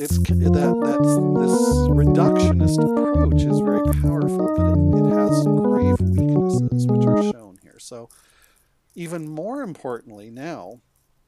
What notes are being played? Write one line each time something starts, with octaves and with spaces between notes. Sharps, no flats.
F2
F2
F3
A#3
D4
D3
F#3
A#3
B3
D2
D3
F#3
D#4
F2
D#3
A#3
D4
D#2
D3
G#3
D4
D2
D3
F#3
D#4
F2
D3
G#3
D#4
D3
G#3
B3
F#2
F#2
D3
F#3
B2
B2
G#3
D#4